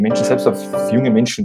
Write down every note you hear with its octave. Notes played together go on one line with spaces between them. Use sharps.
D3 G3 C4 D5
D3 G3 C4 D5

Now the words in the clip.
Menschen, selbst auf junge Menschen,